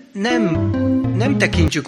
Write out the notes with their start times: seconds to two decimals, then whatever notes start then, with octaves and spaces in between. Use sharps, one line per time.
0.30 E4
0.55 G2
0.74 C4
1.04 A#2
1.25 G#3
1.54 F2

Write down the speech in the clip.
nem, nem tekintjük